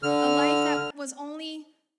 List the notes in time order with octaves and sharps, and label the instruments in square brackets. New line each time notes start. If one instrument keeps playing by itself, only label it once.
[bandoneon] D3 F6